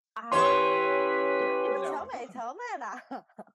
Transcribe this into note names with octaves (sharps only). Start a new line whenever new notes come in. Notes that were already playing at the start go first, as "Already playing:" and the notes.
E3 C#4 G4 B4 C#5 C6